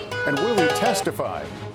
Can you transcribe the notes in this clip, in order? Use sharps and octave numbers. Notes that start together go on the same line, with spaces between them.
B4
G#4
B3
G#4
G3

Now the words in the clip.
and will he testify?